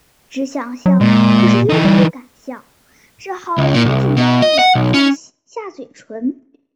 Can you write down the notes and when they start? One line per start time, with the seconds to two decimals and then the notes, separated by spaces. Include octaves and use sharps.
0.86 F#3
1.01 A#2 G#3
1.70 E3 D#4
1.85 G3
3.58 C#2
3.74 A#2
3.86 C2
4.17 B2
4.42 D#5
4.59 F#5
4.75 B1
4.94 C#4